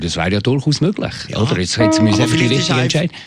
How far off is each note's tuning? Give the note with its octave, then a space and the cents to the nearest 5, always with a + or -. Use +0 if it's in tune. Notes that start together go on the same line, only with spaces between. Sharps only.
D#4 +35